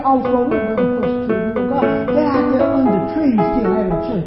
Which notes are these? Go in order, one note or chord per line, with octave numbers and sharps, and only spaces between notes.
B3
A3
B3
B3
A3
B3
A3 C#4
B3
B3 D4
C#4 E4
E4 G#4
E4 G#4
F#4 A4
E4 G#4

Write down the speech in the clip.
all it's going to do is bring them closer to the real God. They're out there under trees still having church,